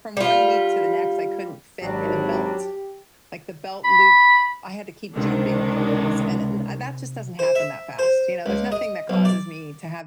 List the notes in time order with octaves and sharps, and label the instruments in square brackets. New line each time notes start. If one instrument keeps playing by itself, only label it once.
[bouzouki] G3 F4
[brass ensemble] G#1 [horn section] F#3 G3 D4 [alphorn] G4
[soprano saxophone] B5
[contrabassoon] C#2 [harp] C3 [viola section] D#3 D4
[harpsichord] C5
E5
C5
C#2
D#5
B1
D5